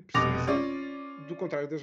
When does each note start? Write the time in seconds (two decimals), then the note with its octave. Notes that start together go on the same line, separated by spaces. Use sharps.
0.14 F1 B2 D6 A#6 F7
0.47 C#4 F4 D5 F5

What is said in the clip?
precisa, do contrário das